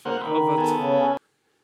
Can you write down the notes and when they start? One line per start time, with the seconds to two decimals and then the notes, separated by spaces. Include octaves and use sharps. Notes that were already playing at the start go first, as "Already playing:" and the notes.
0.05 A#3 C5 F#5
0.21 D#3 B5
0.58 B3 G#4 A4
0.76 C#3
0.97 C#4